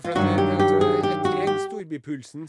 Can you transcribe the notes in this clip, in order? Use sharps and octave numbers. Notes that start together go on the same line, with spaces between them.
F4
G2 D#3 F#3 F#4
G4
G4
G#4
G4
F#4
G4